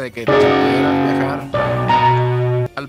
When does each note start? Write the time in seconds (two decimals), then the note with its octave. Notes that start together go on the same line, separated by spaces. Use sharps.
0.28 C#3 D#4 F#4 G#4 D5
1.54 B1 D5
1.89 B2 A#5